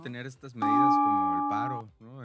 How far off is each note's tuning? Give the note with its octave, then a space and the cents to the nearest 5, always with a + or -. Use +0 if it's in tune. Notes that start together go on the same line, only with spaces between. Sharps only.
D4 -15 G#5 +0 D6 +0